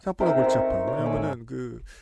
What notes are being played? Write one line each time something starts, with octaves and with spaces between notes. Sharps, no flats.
C4 D#4 A#4 E5
C6 C#6
C#5 D5
G#5 D6 E6